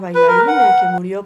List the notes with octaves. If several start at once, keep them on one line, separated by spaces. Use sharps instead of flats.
B4
A#4
F#5